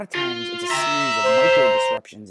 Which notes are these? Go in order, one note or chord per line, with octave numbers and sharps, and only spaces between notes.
F4
E5 G5 A#5
C5